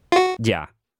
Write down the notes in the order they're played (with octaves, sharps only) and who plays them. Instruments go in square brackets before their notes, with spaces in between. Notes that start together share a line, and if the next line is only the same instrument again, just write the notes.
[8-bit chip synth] F4
F#4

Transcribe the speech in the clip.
yeah,